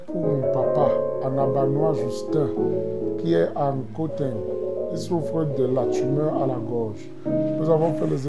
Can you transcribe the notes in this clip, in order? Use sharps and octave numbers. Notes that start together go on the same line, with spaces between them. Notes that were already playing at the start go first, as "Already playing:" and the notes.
D#4
C#3 F#3 G#4 C5
C#5 E5
C5 D#5
C5
A4 C#5
C#5
C3 E3 G#3 G#4 C5
E4 G#4
G#4 C5
G#4 C5
E4 G#4
A2 E3 G#3 F#4 A4
A4 C#5
E4 G#4
A2 G#3
C#5
C5
F#4 A4
G#4 C5
A4 C#5
C5 D#5
A2 E3 G#3
A4 C#5
G#4 C5
F#4 A4
D#4 F#4
D#4 F#4
C#3 F#3 E4
D#4
C#4 E4
C#3 E3 G#3 D#4
D#4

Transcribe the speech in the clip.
pour mon papa, Anabanois Justin, qui est en Coteng. Il souffre de la tumeur à la gorge. Nous avons fait les